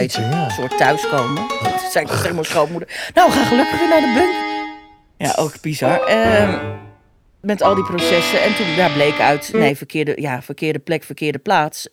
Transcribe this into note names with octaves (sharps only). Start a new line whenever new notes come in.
F#5
G4
A5
G#4
G#4
A#4
C#6
G#4
C#5
F#4
D#4 G#4
E4 C5 C#5 G5 A5 C6
D#6
G2 G3 F4 G4
G#2 D3 G4 A5
B5 C#6 D#6
B3 D4 E4 G#4
A3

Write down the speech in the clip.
Jeetje, ja. Een soort thuiskomen. Het zei ik tegen mijn schoonmoeder. Nou, ga gelukkig weer naar de bunker. Ja, ook bizar. Ehm, met al die processen. En toen, daar bleek uit, nee, verkeerde, ja, verkeerde plek, verkeerde plaats.